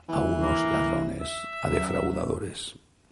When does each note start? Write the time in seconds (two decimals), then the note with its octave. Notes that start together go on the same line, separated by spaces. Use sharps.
0.09 E3
0.41 A#3
1.21 E5
1.70 F#2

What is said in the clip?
a unos ladrones, a defraudadores,